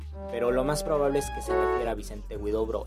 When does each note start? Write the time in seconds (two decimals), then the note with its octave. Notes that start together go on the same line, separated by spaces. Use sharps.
0.14 G3
1.10 G#5
1.46 E4 F#4 A4 C#5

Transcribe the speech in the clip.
Pero lo más probable es que se refiera a Vicente Guidobro.